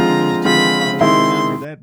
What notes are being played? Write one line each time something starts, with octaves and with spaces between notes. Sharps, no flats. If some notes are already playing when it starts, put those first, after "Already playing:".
Already playing: D3 F3 G#3 C4 F4 A#5
D3 F3 G#3 C4 F4 B5
D#3 G#3 C4 E4 C6